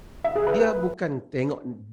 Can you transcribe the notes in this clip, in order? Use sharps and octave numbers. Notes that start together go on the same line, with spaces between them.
E5
G#4
B4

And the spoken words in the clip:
dia bukan tengok